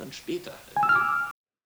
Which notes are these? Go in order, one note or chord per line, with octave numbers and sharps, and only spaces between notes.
G#5
E6
F6
D6